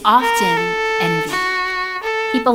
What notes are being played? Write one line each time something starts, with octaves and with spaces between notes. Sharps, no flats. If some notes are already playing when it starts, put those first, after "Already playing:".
A#4
A4
F#4
A4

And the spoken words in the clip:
often envy. People